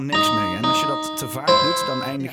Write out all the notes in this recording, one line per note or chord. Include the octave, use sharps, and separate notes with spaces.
D#4 A#5
D#4
E4 C5